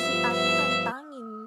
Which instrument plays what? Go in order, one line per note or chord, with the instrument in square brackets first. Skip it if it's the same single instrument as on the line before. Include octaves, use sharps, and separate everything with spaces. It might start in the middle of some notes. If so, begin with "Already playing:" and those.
Already playing: [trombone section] G2 F3 B3 F4 [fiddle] E5
[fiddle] E5